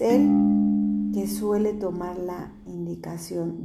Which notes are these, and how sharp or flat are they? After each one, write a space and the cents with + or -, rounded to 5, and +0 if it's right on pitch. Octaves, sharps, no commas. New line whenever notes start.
G#3 +0 D4 -25